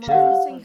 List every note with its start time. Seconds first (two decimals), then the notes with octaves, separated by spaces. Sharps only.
0.09 F5
0.11 F#5
0.14 G4